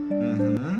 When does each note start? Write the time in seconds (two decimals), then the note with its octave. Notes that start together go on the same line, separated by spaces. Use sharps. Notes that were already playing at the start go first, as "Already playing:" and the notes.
Already playing: D4
0.10 G3 D5
0.39 D4 C5